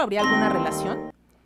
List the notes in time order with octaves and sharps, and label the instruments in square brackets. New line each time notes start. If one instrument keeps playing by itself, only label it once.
[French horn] D#2 [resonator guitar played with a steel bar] G3 A3 C4 [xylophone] C6 A#6